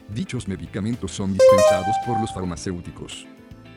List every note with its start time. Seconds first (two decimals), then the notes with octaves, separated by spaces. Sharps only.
1.39 C5
1.49 C6
1.58 D#5
1.67 G5